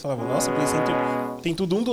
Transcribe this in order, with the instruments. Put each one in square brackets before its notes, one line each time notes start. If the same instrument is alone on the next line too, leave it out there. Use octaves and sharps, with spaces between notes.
[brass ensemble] B2 G#3 C#4